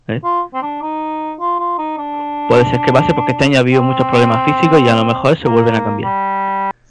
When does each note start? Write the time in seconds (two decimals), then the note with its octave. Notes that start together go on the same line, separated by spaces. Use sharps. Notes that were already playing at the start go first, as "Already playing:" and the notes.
0.24 F4
0.54 C4
0.62 D4
0.81 D#4
1.40 F4
1.59 F4
1.78 D#4
1.98 D4
3.71 C4
5.45 A#3
6.03 G3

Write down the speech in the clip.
¿eh? Puede ser que pase porque este año ha habido muchos problemas físicos y a lo mejor se vuelven a cambiar.